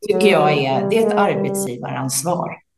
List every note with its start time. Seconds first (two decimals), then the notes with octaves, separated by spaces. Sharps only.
0.11 F#3
0.72 G3
1.02 G#3
1.33 G3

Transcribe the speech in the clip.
tycker jag är, det är ett arbetsgivaransvar.